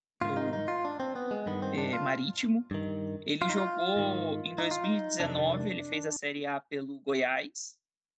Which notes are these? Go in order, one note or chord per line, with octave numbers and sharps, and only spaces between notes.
G#2 D#3 F4
D#4
D#4
F4
D4
C4
B3
G#3
G2 D#3 B3
C4
D4
F4
G2 D#3
F4
D#4
F4
G#2 D#3
D#4
F4
D#4
F2 C3 D#3 D4